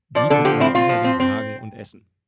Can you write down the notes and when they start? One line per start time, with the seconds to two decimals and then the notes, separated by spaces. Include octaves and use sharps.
0.15 F3 D5
0.30 D3 A4
0.45 F3 G4
0.60 C4 E4
0.75 C4 F4
0.89 F3
1.04 C4
1.20 C4